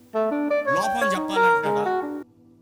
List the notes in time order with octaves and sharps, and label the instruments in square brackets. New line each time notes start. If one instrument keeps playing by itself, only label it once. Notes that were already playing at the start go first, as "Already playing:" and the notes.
[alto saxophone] A3
D4
D5
C#5
G5
C#5
D#4
A#4
G#3
F#4
D4